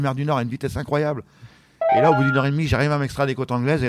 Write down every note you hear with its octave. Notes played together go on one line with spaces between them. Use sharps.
E5
G5
D#5
G#5
F6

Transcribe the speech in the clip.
mer du Nord à une vitesse incroyable. Et là, au bout d'une heure et demie, j'arrive à m'extraire des côtes anglaises, et